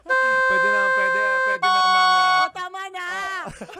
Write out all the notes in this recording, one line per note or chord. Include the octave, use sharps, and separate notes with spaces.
C5
F#5 C#6